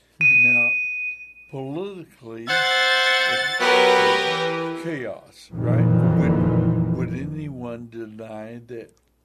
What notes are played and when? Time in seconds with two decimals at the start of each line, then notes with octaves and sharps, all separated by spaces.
0.21 D#7
2.48 C5 E5 F#5 A6
3.60 F#3 B3 G4 A#4 B4
4.26 E3
5.52 F#1 F2 A#2 D#3 E3